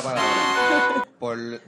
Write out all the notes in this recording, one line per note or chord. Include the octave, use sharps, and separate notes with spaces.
C#4 F#4 D#5 A5 C6
B4 F#5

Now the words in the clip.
palabra. Por,